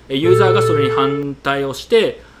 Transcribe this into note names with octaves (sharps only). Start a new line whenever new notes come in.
A#2 G4 A4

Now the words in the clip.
ユーザーがそれに反対をして